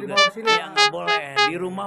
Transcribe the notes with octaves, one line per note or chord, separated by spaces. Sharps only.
D5
A4
G#4
G#4
G#4